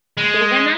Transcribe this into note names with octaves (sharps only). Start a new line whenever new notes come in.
G#3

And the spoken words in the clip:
Te ah. gana